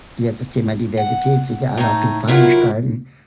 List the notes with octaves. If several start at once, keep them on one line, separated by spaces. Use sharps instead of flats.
F#5
A2 D#4
D#2 F#3 E4 F4 A#4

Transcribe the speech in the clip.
die jetzt das Thema Diversität sicher alle auf die Fahnen schreiben